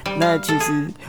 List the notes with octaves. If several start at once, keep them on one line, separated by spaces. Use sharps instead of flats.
G3
F5
A4
G#4